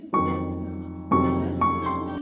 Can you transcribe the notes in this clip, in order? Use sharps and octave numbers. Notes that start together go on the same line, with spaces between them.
F2 D#3 F#3 C#6
F2 C3 D#3 F#3 C#6
C#6
C6